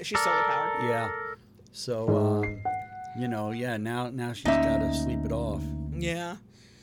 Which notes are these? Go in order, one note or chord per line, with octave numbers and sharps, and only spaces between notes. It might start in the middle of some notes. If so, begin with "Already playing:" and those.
A4 A#4 D5
G#2
C7
F#5
D2 A#3 C#4 D#4 E5